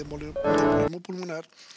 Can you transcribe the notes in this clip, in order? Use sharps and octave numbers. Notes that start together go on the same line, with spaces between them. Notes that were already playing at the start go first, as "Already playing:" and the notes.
C#5
A2 E3 G#3 D4 A4 D5
E5